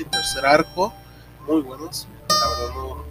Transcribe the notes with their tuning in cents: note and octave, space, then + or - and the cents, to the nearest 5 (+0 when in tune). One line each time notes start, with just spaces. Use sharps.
G5 +15
D#5 -35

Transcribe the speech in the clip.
y tercer arco, muy buenos. La verdad no,